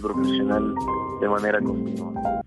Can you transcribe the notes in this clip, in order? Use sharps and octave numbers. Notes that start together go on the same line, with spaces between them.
F2 C3 G3 C4 C6
D6
A#5
C6
A2 G3 C4
G5
F5